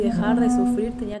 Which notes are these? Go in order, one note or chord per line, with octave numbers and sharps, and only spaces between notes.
A#3
F3
B3
B3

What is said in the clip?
dejar de sufrir tenía